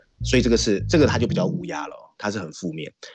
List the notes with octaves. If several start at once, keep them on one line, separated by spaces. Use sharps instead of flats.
A#1
G#1
F#2 A2 D#3
D3 E3 F#3 A3
D4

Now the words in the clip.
所以这个是这个它就比较乌鸦了，它是很负面。